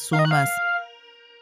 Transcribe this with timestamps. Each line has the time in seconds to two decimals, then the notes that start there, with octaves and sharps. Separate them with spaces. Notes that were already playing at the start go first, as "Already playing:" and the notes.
0.13 F5
0.19 D#5
0.25 F#6
0.31 F5